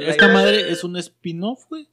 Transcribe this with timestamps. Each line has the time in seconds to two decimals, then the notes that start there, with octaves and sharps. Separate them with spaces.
0.19 A#4 G6 A6 D#7
0.44 C5 F7 F#7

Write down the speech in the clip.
hacer Esta madre es un spin-off, güey.